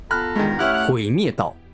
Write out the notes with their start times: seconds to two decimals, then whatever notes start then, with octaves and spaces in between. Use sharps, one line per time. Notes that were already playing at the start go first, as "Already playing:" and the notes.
0.11 B3 F4 A4 A#5 B5 F6 F#6
0.36 G2 D#3 G#3
0.59 A3 C#4 E4 G4 F#5 F6
0.74 F#5